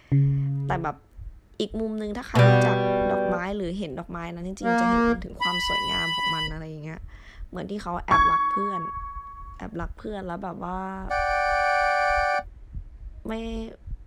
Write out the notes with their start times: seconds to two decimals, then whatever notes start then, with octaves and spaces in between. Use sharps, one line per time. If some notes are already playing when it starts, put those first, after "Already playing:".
0.12 C#3
2.35 B2 G3
4.64 A#3
5.41 B5
8.11 C#6 G#6
11.10 D5 F#5 G5